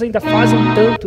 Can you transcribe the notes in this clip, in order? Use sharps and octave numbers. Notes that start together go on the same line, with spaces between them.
B2 A3 D#4
D#4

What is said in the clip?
ainda fazem tanto